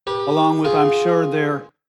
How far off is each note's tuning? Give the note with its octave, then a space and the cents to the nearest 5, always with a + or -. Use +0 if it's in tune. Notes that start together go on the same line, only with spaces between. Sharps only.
G4 +15 B4 -30
F4 +0 G#4 +0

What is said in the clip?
along with, I'm sure, their